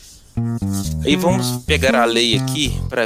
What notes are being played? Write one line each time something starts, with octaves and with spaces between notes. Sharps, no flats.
A#2
G2
D#2
F#3
B2
E2
A#3
C3
F1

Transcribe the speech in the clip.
Aí vamos pegar a lei aqui para